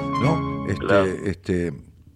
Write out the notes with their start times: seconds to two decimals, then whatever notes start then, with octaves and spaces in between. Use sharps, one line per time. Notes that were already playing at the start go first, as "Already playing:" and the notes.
Already playing: E2 C#3 G#3 C#4 C#6
0.13 C6
0.23 E2 C#3 G#3 C#4 C#6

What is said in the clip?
¿no? Este, Claro. este,